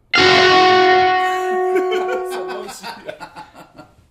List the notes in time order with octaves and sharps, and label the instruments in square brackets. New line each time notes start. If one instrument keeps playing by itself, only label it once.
[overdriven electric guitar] F#4 F5